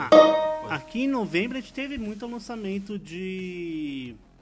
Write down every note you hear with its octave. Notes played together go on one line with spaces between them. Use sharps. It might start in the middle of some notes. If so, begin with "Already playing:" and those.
D#4 D#5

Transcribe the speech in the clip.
Ah, aqui em novembro a gente teve muito lançamento de